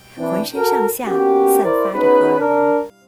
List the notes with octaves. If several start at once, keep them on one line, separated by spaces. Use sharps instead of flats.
E3 C4 D4
F#4 A4 A#4
A#3 B3 C#4 F#4 G4
E4 A#4 C5 D5
B3 C#4 D#4 F#4 G#4 B4
D4 A#4